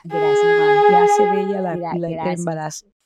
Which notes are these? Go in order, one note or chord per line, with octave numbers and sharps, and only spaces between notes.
G#4